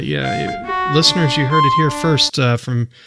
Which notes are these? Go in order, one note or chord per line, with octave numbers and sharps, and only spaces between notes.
F5
F#4
D4
C6
D4